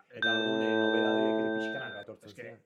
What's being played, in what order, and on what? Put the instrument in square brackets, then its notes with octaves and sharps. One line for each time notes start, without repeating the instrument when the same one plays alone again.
[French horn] A2 [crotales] G6